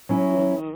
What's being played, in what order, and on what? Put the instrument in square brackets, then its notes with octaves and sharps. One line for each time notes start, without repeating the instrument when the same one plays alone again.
[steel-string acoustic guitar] F#3 C#4 E4